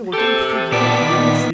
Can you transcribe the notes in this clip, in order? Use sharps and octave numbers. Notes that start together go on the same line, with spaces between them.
G4 A4 C5
E2 A#2 B3 G4 D5 A5 B6
D#3